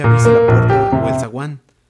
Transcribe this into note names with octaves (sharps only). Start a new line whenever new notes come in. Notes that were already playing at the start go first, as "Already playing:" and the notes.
A#2
A#3
A#1
G4
C3